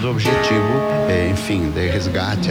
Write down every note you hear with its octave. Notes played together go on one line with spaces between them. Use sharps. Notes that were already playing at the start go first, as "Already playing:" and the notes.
G#3 A3 D4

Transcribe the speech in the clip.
do objetivo, é, enfim, de resgate